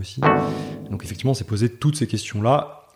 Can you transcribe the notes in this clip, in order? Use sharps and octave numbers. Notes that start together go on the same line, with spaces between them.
G#1 E2 D3 A3 F#4